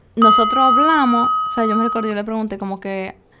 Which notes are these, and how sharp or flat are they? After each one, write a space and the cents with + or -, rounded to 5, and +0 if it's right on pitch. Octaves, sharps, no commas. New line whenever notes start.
D#6 +30